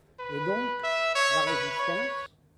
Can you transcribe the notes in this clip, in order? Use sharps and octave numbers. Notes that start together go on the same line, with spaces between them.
B4
E5
C#5
B4
C#5